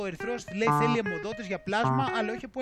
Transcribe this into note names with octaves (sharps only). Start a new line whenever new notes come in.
G4
D#5
D3
G#4
D#5
C3
F#4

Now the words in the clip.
ο ερυθρός λέει θέλει αιμοδότες για πλάσμα, αλλά όχι από